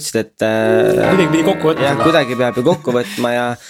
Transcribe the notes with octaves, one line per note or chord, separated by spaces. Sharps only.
F#4
E2 D#4
C#3 E3 C#6
D#5 D6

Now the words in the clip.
ütlesid, et äh, kuidagi pidi kokku võtma selle. kuidagi peab ju kokku võtma ja